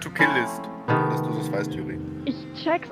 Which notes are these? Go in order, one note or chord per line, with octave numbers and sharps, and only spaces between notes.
A3 C4 C#4 E4
C3 D#3 A3 B3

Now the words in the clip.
To-Kill-List. Nur, dass du das weißt, Juri. Ich check's